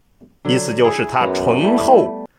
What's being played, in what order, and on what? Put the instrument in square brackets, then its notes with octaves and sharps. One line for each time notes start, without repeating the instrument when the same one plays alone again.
[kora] D3 F#3
E4 G#4
[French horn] F#2 [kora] B3 F#4 B4
[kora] G3 A3 [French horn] E4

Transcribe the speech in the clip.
意思就是他醇厚。